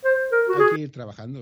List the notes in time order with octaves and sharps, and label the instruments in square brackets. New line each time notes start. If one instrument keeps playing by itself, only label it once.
[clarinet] C5
A#4
F#4
G#4